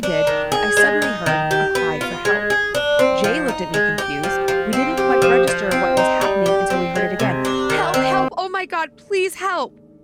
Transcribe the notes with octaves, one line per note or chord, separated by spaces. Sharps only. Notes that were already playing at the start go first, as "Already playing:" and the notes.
D4
D#3
G#4
G#3
D#4
D#3
G4
B3
F4
G#3
G#4
D4
C4
F3
D#4
G#3
G4
F3
F3
C4
G4
F3
F3
C4
D#4
G3
G4
C4
G#3
C3
D4
D#3
C4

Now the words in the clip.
did, I suddenly heard a cry for help. Jay looked at me confused. We didn't quite register what was happening until we heard it again. Help, help, oh my God, please help.